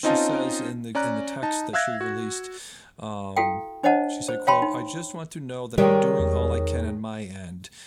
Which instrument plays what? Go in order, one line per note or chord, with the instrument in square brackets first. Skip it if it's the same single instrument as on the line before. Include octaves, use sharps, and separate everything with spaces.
[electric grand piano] C4 C#4 D#4 F4 D#5 A5
C#4 D5 A#5 F#6
D#4 A5
E5 F5 E6 F#6 G#6 A#6
F#4
[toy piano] E4 F#4 A4 F5 G5
D4 C5 C#5 D#5 F#5 A5
C5
C#5 F5 G5 A5 B5 C6
D#4
[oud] D#3 G#3 G4 [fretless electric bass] G3 [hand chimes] A#4 C#5
[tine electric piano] E2